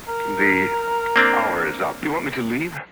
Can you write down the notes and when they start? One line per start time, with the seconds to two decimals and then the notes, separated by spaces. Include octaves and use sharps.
0.08 A#4
1.16 A#3 C4 D4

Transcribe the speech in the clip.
the hour is up. You want me to leave?